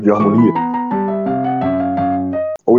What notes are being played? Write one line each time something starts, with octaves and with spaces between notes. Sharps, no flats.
D6
E3 C#6
B5
B3 A#5
A#5
G3 A5
E5
C3 F5
F#5
F#2 E5
F5
F#2 F5
D#5